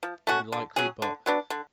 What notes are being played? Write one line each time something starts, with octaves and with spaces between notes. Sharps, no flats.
F3
A3 C#4 F#4
D3
F#3 C#4 G#4
D3
F#3 B3 D4
D3